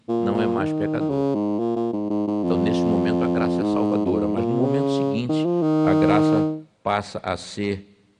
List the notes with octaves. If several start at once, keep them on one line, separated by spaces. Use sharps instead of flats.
A#2
A#2
D#3
D#3
C#3
G#2
A#2
A#2
G#2
G#2
G#2
F2
G#2
F2
G#2
A#2
C#3
D#3
F3
D#3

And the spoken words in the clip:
não é mais pecador. Então, nesse momento, a graça é salvadora, mas no momento seguinte, a graça passa a ser